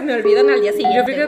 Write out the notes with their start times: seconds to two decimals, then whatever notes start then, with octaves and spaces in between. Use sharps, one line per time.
0.25 G#4
0.84 F#5